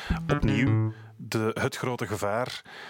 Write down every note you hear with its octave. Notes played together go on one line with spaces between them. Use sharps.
E3
D3
D3
C#3
A2